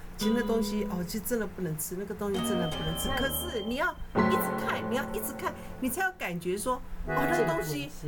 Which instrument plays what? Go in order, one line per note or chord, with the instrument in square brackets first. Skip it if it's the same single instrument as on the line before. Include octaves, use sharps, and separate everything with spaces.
[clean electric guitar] G#3 B4
[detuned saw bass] A#3 [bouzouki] C#4 F#4 D#5 [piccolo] G7
[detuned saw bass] D#2 [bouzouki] G3 C4 C#4
[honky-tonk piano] F#1 A2 F#3 A3 C6 B6
[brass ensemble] D#3 B3 [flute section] F#4 G#4 E5